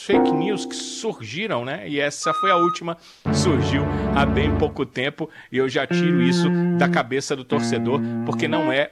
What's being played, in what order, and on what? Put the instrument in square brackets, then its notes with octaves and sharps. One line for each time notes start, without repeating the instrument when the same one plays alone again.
[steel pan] C4 D4 E4 F4 A#4 F#5
[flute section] D#6
[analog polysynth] C#2 F#2 D3 A3
[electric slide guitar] F3
A#2
D#4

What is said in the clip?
fake news que surgiram, né? E essa foi a última surgiu há bem pouco tempo e eu já tiro isso da cabeça do torcedor porque não é